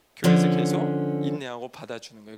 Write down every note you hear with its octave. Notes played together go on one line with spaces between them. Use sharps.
D3 F3 C#4